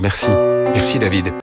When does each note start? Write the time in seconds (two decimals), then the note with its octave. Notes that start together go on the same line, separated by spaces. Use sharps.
0.22 B2 D5
0.66 C4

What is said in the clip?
Merci. Merci David.